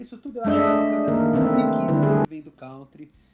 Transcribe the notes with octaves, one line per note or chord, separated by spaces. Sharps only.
G#3 A3 D4 D#5 E5
D#3 A#3 A#4
C3 E3 A3 C4 B4 E5
D3 G3 D4 E4 B4
G3 A3 D4 G#4